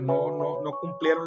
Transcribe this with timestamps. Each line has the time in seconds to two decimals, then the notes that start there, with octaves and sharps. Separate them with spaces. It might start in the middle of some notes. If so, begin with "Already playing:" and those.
Already playing: F#4
0.08 B4 E5 G#5 B5
0.24 F#4
0.40 B4 E5 G#5 B5
0.55 C#5
0.71 G#5 C#6
0.87 C#5
1.03 G#5 C#6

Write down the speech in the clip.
no, no, no cumplieron